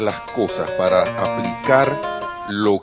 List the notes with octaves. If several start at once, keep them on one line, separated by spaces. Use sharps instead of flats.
A#3
A#3
F#3
F#3
A#2
A#2
A#3
A#3
E4
G#3
F4
F4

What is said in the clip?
las cosas, para aplicar lo